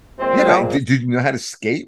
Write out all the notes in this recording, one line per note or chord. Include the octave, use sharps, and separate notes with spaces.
A#2 F3 G#3 C4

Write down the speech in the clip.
yeah, you know. did, did you know how to skate?